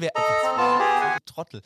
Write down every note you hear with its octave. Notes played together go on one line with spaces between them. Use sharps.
A4 D#5 A#5
C4
B3 F4 A5
G4 G#4
F#5 G#5